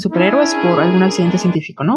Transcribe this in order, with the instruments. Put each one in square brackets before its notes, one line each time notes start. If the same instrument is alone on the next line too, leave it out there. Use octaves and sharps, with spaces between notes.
[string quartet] C#4 D4 G#5 [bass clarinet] E4
[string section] G#4 A#4
[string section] G#3 D4 [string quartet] B3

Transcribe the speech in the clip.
superhéroes por algún accidente científico, ¿no?